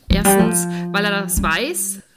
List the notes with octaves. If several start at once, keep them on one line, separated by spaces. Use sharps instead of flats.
F3
G3
F3
G3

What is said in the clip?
Erstens, weil er das weiß,